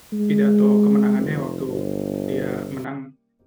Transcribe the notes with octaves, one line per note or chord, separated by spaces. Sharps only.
G#3
F1
G1